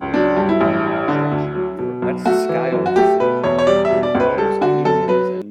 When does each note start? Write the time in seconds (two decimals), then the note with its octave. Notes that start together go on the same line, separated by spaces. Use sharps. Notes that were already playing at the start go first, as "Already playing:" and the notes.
Already playing: C#2
0.14 F#3 D4
0.37 G2
0.49 E4
0.61 A1
0.84 G3
1.08 D3
1.32 D2
1.55 F#3
1.78 B2
2.02 B1
2.25 A3 F#4
2.49 E3
2.72 F#2
2.86 F#4
2.96 A3 G4
3.20 B2 B4
3.43 E2 C#5
3.58 C#5
3.67 G3 D5
3.85 E5
3.90 B2
4.03 D5
4.15 C#2
4.20 B4
4.37 G3 A4
4.61 D3 F#4
4.85 F#2 A4
5.08 F#3 B4